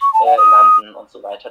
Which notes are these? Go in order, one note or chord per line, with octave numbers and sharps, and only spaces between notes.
C#6
A5
F#5
D#6